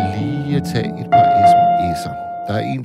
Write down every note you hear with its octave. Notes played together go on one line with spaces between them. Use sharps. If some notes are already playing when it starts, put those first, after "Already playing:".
Already playing: F2 A3 F#5
D3
F2
A3
C#3 F5
F3 F5